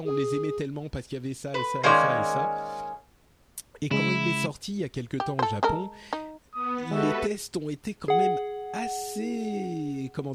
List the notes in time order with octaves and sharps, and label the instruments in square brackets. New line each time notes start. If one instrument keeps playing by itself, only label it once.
[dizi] G#4
[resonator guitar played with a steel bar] B4
D#3 G#3 A#3 C#4 G#4 D5
[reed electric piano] C#3 G#3 [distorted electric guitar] E4
[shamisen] G4
A4 C5
G#3 A4 A#4
D#4
[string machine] B3 [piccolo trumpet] D#6
[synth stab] G#3 [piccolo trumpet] F#4 [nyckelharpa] G4 E5 [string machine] A4 B4
[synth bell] G#4 F#5